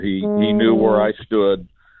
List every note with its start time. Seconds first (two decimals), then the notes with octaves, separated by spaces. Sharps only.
0.23 G#3
0.66 G3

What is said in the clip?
He he knew where I stood,